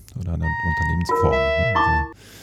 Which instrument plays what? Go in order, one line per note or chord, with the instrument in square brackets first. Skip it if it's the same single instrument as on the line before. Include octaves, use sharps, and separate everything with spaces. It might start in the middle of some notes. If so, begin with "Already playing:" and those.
[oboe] A#5
[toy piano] F4 A#4
[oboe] E5
[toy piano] E4 C#6 D6 [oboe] A5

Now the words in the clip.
oder einer Unternehmensform. Ne? So.